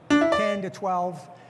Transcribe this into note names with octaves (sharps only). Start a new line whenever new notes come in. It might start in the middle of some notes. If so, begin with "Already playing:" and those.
D4
E4
D5